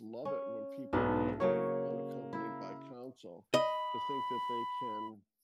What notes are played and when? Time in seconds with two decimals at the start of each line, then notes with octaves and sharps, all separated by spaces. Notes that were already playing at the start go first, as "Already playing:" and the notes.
0.25 C#4
0.93 B1 G#2 B3 D4
1.40 C#3 F#3 A#3 C#5
2.33 E4
3.54 D#5 B5